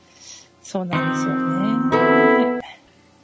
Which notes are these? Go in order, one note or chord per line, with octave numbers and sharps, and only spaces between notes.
D#3 F3 C4
B3 E4 F#4 A4